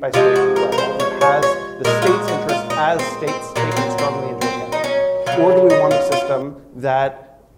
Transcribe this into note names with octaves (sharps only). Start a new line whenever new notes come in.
C3 F3 G#3 F4
F#4
A#4
A#4
C5
C#5
C#5
C#5
A#2 G#3 A#4
F4
F#4
F#4
F4
D#4
C4
C4
A#2 F#3 A#3
A#3
C4
C4
C4
D#4
C#4
F#3 F4
C#3
D#4
F4
F4